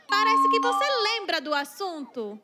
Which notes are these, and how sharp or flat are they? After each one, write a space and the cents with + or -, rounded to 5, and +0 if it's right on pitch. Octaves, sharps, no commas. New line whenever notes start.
C#4 +15 C6 +45
G5 +25 D6 +0